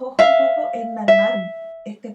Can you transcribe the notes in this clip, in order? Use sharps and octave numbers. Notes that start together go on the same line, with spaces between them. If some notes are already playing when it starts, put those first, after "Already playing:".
E5 F5
E5